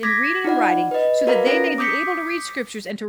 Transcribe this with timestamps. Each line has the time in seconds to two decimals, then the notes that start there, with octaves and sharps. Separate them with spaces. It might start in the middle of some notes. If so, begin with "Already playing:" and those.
0.03 D6 G#6 A#6 B6
0.44 D#4 F4 D5 F#5
0.91 B4 D#5
1.27 F#4 A#4 B4 D5 F5 A#5
1.46 C#4 A#5 A#6 D7
1.78 D6 D#6 G6 B6 C#7